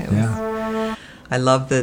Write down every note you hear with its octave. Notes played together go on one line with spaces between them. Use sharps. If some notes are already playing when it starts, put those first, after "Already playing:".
A3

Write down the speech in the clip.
It was, Yeah. I love the.